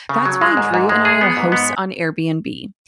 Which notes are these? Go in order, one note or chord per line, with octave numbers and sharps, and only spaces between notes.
C#3
F#3
G#3
G#2
G#2
G#3
G#4
B3
G#2
B3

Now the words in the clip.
That's why Drew and I are hosts on Airbnb.